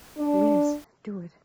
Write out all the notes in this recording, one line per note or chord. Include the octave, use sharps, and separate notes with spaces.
D4